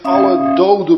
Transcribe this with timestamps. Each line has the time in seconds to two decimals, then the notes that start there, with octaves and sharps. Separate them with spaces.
0.04 C#4 E5 F5 D#6